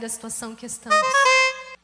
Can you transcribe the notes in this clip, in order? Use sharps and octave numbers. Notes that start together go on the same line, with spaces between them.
D#5
C5
C#5
C5